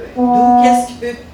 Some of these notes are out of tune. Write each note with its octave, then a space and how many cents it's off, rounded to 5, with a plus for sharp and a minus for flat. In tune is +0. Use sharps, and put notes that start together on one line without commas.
B3 -20